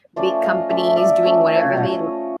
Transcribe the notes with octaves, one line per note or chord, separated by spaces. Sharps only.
F3 A3 C#4 D5 E5
D#5 F5
F3 A3 C#4 D5 E5
D5 E5
F3 A3 C#4
F3 A3 C#4 C#5 D#5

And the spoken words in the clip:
big companies doing whatever yeah. they. Like.